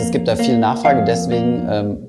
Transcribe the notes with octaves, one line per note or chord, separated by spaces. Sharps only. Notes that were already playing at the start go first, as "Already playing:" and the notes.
Already playing: F2 A#3
A#3
F2 F5
A#3